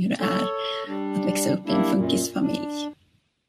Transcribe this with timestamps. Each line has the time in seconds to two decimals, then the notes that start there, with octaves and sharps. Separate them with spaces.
0.21 A4 C#5
0.88 G3 D4
1.66 G3 A#3 D4 E4
1.95 F#2 A#2
2.41 D4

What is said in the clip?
hur det är att växa upp i en funkisfamilj.